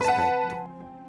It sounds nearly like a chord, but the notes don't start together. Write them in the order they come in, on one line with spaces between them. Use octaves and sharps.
B4 A5 F#5